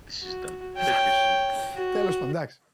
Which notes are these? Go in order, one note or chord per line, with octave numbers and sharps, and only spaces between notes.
F#4
C#5 G5
F#4